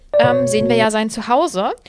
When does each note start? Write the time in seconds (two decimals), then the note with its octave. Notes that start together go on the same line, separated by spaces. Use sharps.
0.14 D5
0.23 B2 C#5
0.61 B2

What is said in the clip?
ähm, sehen wir ja sein Zuhause.